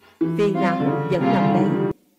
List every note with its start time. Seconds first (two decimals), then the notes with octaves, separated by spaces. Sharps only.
0.21 E3
0.54 G3 C4 F4
0.80 D3
0.86 C#3
1.19 C3 G3 C4 F4 G#4
1.29 C#3
1.39 D3
1.51 D#3
1.58 E3
1.67 F3
1.74 G3